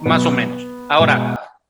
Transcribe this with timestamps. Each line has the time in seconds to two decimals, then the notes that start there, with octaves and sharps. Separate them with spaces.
0.06 B2 F#3 B3
1.00 B2 G#3